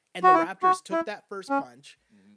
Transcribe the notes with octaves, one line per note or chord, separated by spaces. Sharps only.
F#4
E4
F#4
E4
C#4